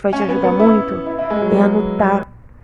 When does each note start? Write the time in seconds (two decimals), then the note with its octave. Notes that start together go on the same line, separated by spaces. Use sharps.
0.13 C#4
0.29 B3
0.44 B3
0.60 E4
1.06 E4
1.19 E4
1.30 G#3
1.42 F#3
1.55 B3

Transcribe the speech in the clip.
vai te ajudar muito é anotar.